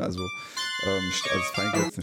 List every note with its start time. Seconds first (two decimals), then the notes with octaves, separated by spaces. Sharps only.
0.18 D6
0.57 C6 F#6 A6
1.21 C#5 D#5 C#6 D6
1.54 F5 D6 F6
1.73 E3 F3 B6 C7 E7